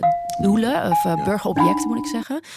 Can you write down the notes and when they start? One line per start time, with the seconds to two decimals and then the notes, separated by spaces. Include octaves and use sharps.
0.03 F5
0.92 G#5
1.56 D4 D#4 F#5 B5